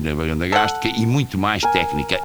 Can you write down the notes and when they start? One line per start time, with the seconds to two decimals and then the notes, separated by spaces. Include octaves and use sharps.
0.52 A4 F#5
1.63 A#4 G#5